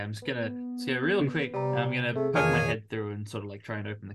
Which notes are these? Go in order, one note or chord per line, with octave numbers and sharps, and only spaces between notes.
B3
C3 G3 A#5
A3 C4 G#4
F2 D#3 E3 A#3 G#4 C#5 G#5 F6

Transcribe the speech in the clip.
I'm just gonna just go real hmm. quick. And I'm gonna poke my head through and sort of like try and open the